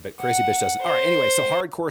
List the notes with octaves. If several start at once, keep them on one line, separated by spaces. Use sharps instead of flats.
F#5
C5